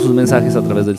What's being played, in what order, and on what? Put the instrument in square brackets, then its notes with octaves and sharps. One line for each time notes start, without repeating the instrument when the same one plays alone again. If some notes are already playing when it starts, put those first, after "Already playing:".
Already playing: [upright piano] E4 F#4
A2 E3